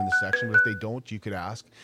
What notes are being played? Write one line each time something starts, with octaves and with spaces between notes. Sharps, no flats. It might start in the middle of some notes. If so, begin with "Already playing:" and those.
Already playing: F#5
F#6
B4 G#6
F#6